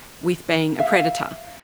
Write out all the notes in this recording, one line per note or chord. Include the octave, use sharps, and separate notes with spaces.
E5 F5